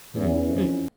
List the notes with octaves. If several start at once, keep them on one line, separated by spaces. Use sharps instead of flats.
E2 C#4
E4
F2 C#4
E3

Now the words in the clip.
嗯嗯，嗯，